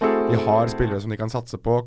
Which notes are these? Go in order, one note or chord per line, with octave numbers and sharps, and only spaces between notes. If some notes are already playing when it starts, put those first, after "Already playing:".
A3 C4 E4 F#4 G#4 A4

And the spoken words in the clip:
De har spillere som de kan satse på.